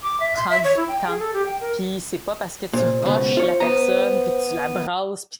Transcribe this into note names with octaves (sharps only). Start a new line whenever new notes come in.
D6
E5
C6
E5
C#5
E4
G5
G#4
A4
G4
G5
A#4
A#2 C5
C#2 B2
F4 C#5
B3 A#5